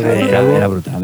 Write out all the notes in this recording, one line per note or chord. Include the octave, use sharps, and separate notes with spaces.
D#4
A#4
G3
C4
B4